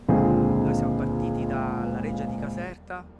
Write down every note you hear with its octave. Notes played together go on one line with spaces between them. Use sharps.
C#2 A#2 D3 C4 G#4